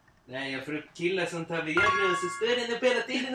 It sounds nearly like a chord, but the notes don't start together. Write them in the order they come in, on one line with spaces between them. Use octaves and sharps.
F6 C7 G#6 C#6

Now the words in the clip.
Nej, jag får upp killar som tar Viagra och så står den upp hela tiden